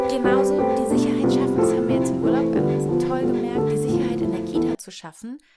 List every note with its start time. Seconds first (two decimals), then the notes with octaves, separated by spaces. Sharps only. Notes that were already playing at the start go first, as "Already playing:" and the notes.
Already playing: C4 G4 B4
0.24 G3 C4 G4 B4
0.57 A3 C4 G4 B4
0.90 B2 A3 D4
1.23 C3 G3 B3 F4
1.56 A2 F3 C4 F4 A4
1.89 C3 F3 C4 E4
2.23 E3 A3 C4 E4
2.55 D3 G3 B3 F4 B4
2.89 F3 B3 F4
3.22 G3 B3 F4 A4
3.55 D3 A3 D4 A4
3.88 A2 F3 B3 F4
4.21 F3 A3 E4
4.54 E3 B3 E4 A4